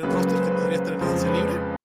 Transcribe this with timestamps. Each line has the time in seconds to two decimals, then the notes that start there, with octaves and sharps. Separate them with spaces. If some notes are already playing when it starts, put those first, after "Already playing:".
0.03 C#2 C#3 F#3 A#3 B4
0.28 B4
0.40 C5
0.52 B4
1.01 F2 C#3 F3 G#3 C5
1.26 B4